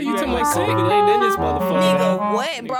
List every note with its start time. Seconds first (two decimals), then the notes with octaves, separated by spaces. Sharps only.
0.06 A#3
0.26 C#2
0.39 D4
0.53 G#2
0.66 A2
0.90 G#4
1.20 G4
1.37 E2
1.59 F#3
1.73 F#3
1.98 F#3
2.18 G#3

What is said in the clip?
You act talking like about sick? COVID ain't letting this motherfucker Nigga, down. what, Nigga bro?